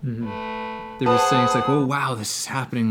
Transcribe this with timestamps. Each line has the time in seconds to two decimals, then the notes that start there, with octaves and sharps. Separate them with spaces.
0.24 A3 B4
1.06 G#4 B4 C5 F#5 A5 D#6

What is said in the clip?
Mm-hmm. They were just saying, "It's like, oh wow, this is happening.